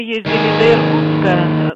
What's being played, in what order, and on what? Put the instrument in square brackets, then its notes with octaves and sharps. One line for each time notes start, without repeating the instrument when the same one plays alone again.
[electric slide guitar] D#3 A#3 G#4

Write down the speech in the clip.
ездили до Иркутска,